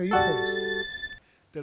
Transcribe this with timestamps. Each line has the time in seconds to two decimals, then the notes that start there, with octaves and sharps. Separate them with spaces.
0.11 G3 F#4 A4 A6